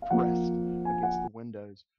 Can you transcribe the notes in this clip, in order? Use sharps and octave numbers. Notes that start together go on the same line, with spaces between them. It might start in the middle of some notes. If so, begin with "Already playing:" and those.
F5
F2 F3 A#3 F#5
G#5
F#5